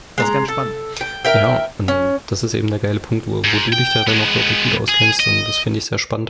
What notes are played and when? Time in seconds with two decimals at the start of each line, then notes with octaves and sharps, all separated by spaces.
0.18 G#3 A5 A#5
0.48 A4
1.01 G5
1.25 A#4 E5 G5
1.88 C#4
3.44 G#2
3.73 G5
4.07 G#3 B3
4.88 G#4
5.19 D#5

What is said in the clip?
Das ist ganz spannend. Ja, und das ist eben der geile Punkt, wo, wo du dich da dann auch wirklich gut auskennst. Und das finde ich sehr spannend.